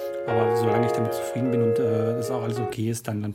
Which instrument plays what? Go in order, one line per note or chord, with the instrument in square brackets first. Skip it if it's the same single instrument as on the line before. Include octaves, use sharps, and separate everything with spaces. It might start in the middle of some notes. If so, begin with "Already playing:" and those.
Already playing: [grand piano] F4 G#4 [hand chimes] C#5
[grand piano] F#4 A#4 [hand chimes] G#5
[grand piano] F4 G#4 [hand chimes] D#5
[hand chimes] C#5
A#4
D#5
G#4
[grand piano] F#4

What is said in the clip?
aber solange ich damit zufrieden bin und äh, das auch alles okay ist, dann, dann